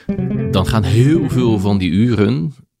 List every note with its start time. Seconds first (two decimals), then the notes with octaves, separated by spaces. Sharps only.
0.09 G3
0.18 C3 F#3
0.30 G#3
0.34 C3 A3
0.50 C3
0.66 C3
0.83 C3
0.99 C3
1.15 C3 G3
1.22 D#3
1.31 C3 E3
1.39 F3
1.47 G#2 F#3